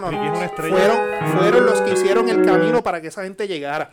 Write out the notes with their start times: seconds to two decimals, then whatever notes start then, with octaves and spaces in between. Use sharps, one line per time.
0.13 G#3 G5
0.33 E5
0.53 G#4
0.72 G#3 B4
0.93 G#5
1.13 E5
1.21 D#3
1.29 E3
1.32 F3 G#4
1.44 F#3
1.52 G3 B4
1.72 G#5
1.91 F#4
2.11 B3
2.30 F#3 D#4
2.51 E3 B4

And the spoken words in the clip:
no. Ricky es una estrella. Fueron, fueron los que hicieron el camino para que esa gente llegara.